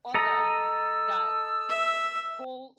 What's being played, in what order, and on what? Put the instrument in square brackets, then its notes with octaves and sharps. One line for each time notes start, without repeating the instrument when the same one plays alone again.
[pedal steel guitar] A4 D#5 A#5 [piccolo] E6
[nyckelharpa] E5